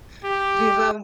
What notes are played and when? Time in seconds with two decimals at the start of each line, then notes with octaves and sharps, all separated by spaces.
0.24 G4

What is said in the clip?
Viva o